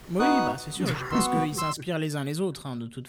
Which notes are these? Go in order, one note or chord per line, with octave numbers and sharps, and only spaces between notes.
B3 D#4 F#4 D#6 F#6
B3 F#4 C6 E6
C6 E6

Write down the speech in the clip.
Oui, bah c'est sûr, je pense qu'ils s'inspirent les uns les autres, hein, de toute